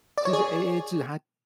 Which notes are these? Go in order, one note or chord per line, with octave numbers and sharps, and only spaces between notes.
D5
C#5
G#4